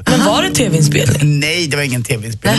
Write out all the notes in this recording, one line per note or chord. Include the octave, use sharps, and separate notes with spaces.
F3 D4
D2
A#3
D3
G#3
D3
C2
C2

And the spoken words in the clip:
Men var det tv-inspelning? Nej, det var ingen tv-inspelning.